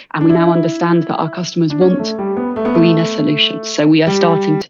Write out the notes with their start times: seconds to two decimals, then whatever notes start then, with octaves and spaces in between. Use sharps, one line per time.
0.21 D4
0.30 E4
1.70 D4
1.81 C#4
1.99 A3
2.18 G3
2.37 B3
2.56 A3
2.65 B3
2.74 A3
4.07 G3